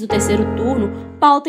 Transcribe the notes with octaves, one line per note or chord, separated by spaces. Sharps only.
F1 G#4 A#4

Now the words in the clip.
do terceiro turno pauta